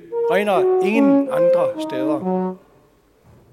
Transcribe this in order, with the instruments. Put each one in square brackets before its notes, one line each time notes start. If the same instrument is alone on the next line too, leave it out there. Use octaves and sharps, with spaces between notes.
[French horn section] A#4
F#4
C#4
C5
D#4
F#3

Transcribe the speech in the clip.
regner ingen andre steder.